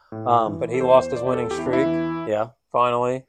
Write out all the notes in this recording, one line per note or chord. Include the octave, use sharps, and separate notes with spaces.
A2
E3
A4
E2 C5
C5
E2 D5
G4
A4
E2 G4
E4
D4
E4
E3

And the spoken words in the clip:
Um, but he lost his winning streak yeah, finally.